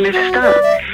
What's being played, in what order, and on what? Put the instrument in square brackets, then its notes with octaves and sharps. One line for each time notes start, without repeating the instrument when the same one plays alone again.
[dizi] F#4
[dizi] B4 [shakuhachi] D5
[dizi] E5